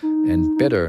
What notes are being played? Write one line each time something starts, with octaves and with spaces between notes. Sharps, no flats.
D#4
D#4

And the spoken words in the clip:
and bitter,